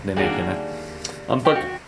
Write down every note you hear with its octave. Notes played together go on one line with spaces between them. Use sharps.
D#3 G3 A#3 D4 F#4 G#4
G4
F#4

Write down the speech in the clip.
ne nekaj. Ne? Ampak